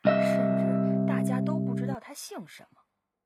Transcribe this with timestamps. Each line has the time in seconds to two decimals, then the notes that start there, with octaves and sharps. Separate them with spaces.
0.05 C2 D#5 E5